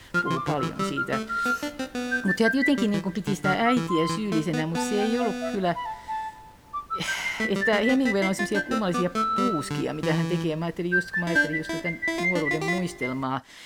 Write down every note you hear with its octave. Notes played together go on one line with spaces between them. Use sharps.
F3 F6
E3 C6
D6
D3
E6
E3
G3 E6
F6
A3 E6
F6
B3
D4
C4
B3
G6
A6
G6
B6
G3
E3
D3
D3 F6
E6
E3
C6
E3
A3
B3
B3 A5
G5
F5
E5
F5
B5
A5
A5
D6
E6
G6
C7
A3 B6
G3
A6
A3
B6
B3
C4 B6
E4 C7
F4 A6
D4 G6
C4 E6
B3 D6
A3 E6
G3
D3
E3
G6
A6
E4
D4 G6
B6
E4
C7
B6
E4
F4
C7
D4
B6
F4
G4
F4 B6
C7